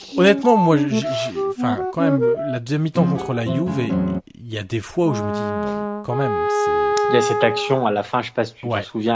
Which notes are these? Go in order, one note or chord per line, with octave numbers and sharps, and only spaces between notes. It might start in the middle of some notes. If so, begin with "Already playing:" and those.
C#4
A5
D4
A3
E5
G4
B3
F#4
C#4
A#4
E5
C#3 F3 C4 F4
G4 G#4 F#5
E3 C4
C#3 G#3
E2 A2 F#3 G#3 C4 C#4
G#3
G#4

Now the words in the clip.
Honnêtement, moi, enfin, quand même, la deuxième mi-temps contre la Juve, il y a des fois où je me dis non, quand même, c'est. Il y a cette action à la fin, je sais pas si tu te souviens.